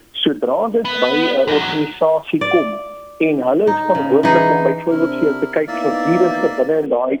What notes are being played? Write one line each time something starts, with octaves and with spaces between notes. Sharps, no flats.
B3
E2 F#3
D5
D#4
C#3
E3 D#4 G#4
C3 C4 D4 E4 A#4
A#3 B3 D#4 E4 D5 E5